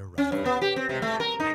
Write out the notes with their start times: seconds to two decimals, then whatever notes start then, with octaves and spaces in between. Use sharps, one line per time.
0.18 C#4
0.32 G2
0.46 B3
0.61 G4
0.76 C4
0.89 C3
1.02 A3
1.20 A#4
1.40 D#4